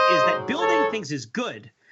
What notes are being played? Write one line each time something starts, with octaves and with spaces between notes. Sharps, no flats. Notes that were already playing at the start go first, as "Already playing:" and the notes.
Already playing: C5 D#5
G#2 F#3
G#2 E3 A4 C#5